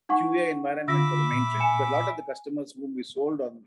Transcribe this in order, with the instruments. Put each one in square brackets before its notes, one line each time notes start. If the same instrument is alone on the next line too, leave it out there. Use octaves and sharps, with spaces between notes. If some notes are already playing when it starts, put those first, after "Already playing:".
[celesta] D#4 F#5 C#6
[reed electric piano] D3 F4 [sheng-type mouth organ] E5 B5 D6 [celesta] E6 A#6
[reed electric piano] A#2
[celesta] G#5 C#7 E7